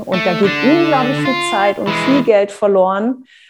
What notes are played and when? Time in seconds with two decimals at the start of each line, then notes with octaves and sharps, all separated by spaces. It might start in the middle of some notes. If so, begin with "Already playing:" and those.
0.13 A3
0.44 D3 D4
1.25 F4
1.87 E3 G#3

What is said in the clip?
Und da geht unglaublich viel Zeit und viel Geld verloren,